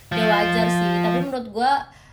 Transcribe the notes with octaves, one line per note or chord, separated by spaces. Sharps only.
F3 F4